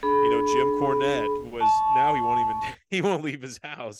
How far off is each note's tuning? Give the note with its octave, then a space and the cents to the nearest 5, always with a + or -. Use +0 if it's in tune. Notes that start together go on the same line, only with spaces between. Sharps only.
D4 +0 G#4 +40 B5 +0
A5 -15 C#6 +0